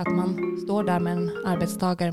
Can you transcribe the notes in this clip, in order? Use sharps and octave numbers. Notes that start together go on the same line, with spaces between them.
F3 G#3 C#4 F4
F4
F#4
F3 G#3 C#4 G#4
G#4
G#4
A#4
F3 G#3 C#4 C5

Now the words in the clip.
att man står där med en arbetstagare